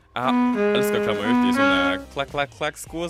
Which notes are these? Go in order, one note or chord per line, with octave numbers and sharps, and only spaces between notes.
B3
G#3
B3
C#4